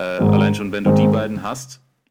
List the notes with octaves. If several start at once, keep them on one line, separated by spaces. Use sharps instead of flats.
G#2 D#3 G#3 C4 D#4
G#2 D#3 G#3 C4 D#4